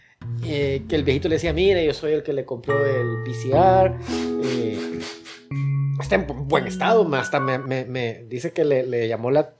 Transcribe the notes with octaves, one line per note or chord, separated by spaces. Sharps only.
A#2
E2
F2
A3
F2
D#3
G#2
D2
G1
A#2 A4 D6 A#6
E2 B2 F4
B3 E4 G#4
C#3
B1
F#3
F#6
C#6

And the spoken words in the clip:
Eh, que el viejito le decía, mire, yo soy el que le compró el VCR. eh, está en bu- buen estado. me- Hasta me, me- me dice que le, le llamó la...